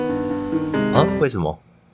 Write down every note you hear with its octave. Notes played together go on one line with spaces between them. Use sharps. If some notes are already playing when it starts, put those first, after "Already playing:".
Already playing: D#3 B3
G2
G2
D#3
C3 G#3
F2 G3
G3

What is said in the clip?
啊？为什么？